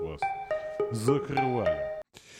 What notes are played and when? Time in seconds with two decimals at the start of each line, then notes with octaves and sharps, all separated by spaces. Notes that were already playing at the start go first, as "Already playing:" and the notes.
Already playing: G#4
0.22 G5
0.51 D#5
0.80 G#4
1.08 G#4
1.37 G5
1.66 D#5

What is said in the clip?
вас закрывали.